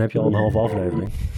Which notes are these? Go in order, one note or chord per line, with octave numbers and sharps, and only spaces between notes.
C3 D#3 F3 D4 G#4 A#4
F#3 A6
E2 C3
A4 C5 F5 F#5 A#5 B5
F4
C#3 E3 A3 A#3 E4 B5